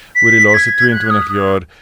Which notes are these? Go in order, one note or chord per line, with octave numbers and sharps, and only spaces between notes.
B6
B6
G#6
F#6
F#6
D#6